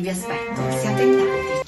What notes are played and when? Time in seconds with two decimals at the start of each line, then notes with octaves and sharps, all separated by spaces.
0.20 A#3
0.54 C3
0.87 G4
1.26 C5